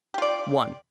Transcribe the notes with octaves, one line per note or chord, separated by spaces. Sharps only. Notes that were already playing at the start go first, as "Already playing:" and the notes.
F4 G4 D5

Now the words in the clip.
1.